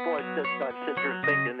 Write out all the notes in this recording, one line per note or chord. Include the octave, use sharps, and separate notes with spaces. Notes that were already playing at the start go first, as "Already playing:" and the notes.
Already playing: B3
F#3
B3 C#5
B3
F#3 C#5
C#3 D#5